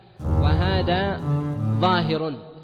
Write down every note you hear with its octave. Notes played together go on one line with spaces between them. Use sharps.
F#1 D#2
E2
D3
A2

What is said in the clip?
وهذا ظاهر.